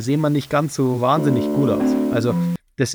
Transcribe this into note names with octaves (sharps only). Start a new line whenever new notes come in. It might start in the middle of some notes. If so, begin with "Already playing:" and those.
D2
C4
F3